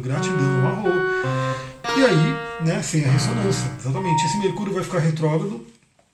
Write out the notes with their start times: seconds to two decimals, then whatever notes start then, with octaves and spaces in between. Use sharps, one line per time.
0.16 F#3
0.85 F#4
1.24 C3
1.84 A#3 A#4
3.08 B1
3.96 A#5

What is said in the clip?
Gratidão, arro. E aí, né, sem a ressonância, exatamente. Esse Mercúrio vai ficar retrógrado